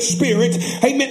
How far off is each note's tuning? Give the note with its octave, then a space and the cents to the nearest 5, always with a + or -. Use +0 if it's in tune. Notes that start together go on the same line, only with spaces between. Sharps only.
F3 -5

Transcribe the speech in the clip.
Spirit, amen,